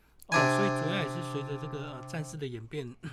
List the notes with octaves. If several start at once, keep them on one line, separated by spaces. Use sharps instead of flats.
C3 D4 G#5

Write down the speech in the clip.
哦，所以主要也是随着这个呃战事的演变